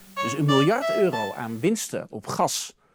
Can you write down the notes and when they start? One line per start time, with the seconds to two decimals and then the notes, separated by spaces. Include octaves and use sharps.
0.17 C#5
0.49 D5
0.82 E5
1.13 A5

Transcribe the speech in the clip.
Dus een miljard euro aan winsten op gas,